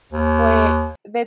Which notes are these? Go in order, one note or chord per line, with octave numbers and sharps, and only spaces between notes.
D#2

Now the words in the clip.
fue